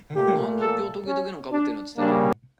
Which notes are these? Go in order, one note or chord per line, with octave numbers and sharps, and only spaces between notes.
A#2 A3 G4
A4
C#4
D4
C#3 G3 A#3 D4